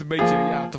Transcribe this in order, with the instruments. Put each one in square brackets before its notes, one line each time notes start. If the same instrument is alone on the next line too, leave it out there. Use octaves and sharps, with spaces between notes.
[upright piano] F3 A#3 F4 G#4